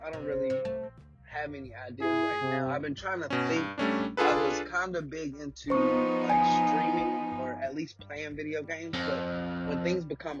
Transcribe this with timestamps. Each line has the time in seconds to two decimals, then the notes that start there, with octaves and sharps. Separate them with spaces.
0.13 C3
0.50 C3
0.65 A3
2.01 E4 G#4
2.42 C3
3.30 B2 C#4
3.56 G2
3.78 G3 A3 C#4 D4
4.17 D4 F4 G#4 A4 B4
5.70 F3 B3 D#4 C5 C#6
6.30 G#5
8.94 F2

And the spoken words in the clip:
I don't really have any ideas right now. I've been trying to think. I was kind of big into like streaming or at least playing video games, but when things become